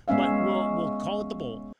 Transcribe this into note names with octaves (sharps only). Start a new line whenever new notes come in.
G#3 B3 C#4 E5 F5